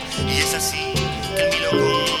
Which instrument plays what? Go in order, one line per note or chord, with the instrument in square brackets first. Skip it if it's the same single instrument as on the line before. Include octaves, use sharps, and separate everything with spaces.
[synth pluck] F2 D3 F3 G#3 [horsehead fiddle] G4
[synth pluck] D2 D3 F3 [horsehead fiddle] G4
[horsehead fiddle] D5
[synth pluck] C3 G3 D4 F4 G#4 [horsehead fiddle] C5